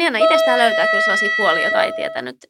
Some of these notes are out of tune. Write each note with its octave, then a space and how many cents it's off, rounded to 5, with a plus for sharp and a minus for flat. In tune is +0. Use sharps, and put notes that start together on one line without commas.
E5 -30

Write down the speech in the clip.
jännä. Itsestään löytää kyllä sellaisia puolia, joita ei tietänyt